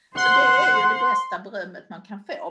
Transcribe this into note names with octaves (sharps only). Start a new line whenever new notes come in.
C5 F#5 C6